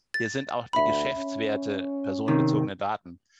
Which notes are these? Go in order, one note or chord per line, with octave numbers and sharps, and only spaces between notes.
A6
D2 E5 B5
C#4
C3 D#3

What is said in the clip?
hier sind auch die Geschäftswerte personenbezogene Daten.